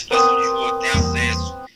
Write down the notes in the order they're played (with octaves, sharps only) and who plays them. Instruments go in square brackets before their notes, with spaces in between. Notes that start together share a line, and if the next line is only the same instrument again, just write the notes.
[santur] B3 C4 B4 [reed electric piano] A#4 D#6
[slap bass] E2 G3 A#3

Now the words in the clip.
situação de rua têm acesso